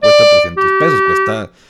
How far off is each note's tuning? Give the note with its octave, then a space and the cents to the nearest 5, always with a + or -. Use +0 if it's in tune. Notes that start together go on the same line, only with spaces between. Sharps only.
D5 +15
G4 -30